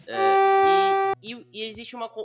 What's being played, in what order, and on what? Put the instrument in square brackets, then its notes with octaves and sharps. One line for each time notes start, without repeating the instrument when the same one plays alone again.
[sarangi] G4